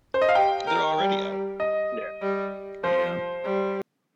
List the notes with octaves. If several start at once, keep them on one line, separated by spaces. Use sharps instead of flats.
C5
D#5
F5
G4 G5
A#4
G3
D#5
G3
F3 C5
G3